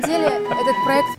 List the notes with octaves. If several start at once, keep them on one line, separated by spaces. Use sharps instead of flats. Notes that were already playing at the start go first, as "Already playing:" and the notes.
G#4
B5